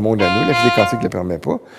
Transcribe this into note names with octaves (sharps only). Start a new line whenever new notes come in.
F4
F4